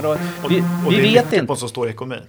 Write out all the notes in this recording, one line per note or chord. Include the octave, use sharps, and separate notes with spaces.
F3
F3
F3
D#3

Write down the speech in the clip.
Då, vi, och, och vi det är vet mycket inte, på en så stor ekonomi.